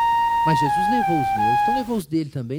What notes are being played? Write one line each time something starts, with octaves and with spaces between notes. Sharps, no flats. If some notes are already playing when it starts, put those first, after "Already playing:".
Already playing: A#5
A#5
G#5
G5
G#5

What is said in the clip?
Mas Jesus levou os meus, então levou os dele também.